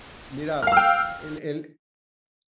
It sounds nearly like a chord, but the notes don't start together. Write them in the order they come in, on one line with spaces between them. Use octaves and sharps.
F6 F5 E6 G5